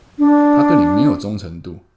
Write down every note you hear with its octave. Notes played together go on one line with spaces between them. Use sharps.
D4